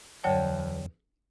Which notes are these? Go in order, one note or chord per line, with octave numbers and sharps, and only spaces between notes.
D2 D3 F#3 C#5 G5 A5